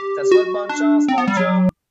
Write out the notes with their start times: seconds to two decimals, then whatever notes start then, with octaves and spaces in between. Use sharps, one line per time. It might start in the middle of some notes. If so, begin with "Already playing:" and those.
Already playing: G4
0.32 F#4
0.69 D4
1.08 C4
1.18 B3
1.27 G3
1.37 F#3